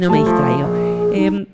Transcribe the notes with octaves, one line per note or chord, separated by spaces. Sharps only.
G3 A3 A5
F3
A#1 G#4
D#4